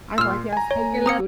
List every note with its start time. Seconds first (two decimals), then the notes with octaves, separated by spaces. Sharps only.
0.18 A#2 C6 E6 F6
0.53 G#5 A#5
0.71 C#5
1.06 C4 A#5 D#6 C#7